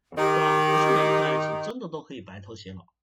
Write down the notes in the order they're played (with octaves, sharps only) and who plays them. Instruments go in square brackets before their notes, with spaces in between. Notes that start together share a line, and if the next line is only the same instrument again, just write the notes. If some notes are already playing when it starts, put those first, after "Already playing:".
[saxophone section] D#3 [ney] G4